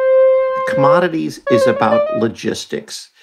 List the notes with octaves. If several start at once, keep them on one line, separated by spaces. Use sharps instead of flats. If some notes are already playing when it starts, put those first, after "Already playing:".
Already playing: C5
C#5
C5
C#5
D5
D#5